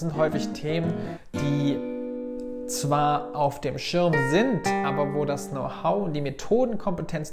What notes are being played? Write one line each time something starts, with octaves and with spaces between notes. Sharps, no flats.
B3 C4 E4 F#4 G4 A#4
G3 G#3 A#3 D#4
C#4
D#4 F4 G#4
A#2 G#3 B3 E4 F#4
E3 C#4 E4 F4
B3 D4 F4 D5
A#4
G3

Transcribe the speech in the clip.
sind häufig Themen, die zwar auf dem Schirm sind, aber wo das Know-how, die Methodenkompetenz